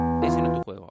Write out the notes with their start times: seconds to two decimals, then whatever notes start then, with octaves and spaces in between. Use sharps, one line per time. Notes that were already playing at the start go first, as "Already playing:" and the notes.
Already playing: E2
0.22 E3 F4